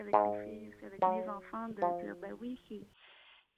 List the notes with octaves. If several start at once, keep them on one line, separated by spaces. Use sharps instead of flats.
G#2
F#3
F3